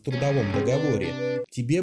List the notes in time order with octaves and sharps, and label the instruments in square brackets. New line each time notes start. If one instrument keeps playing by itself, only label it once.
[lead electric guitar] E2 C#4
[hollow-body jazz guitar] C3 [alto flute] G#4
[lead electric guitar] D4 [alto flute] B4
[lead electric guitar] D4
[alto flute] B4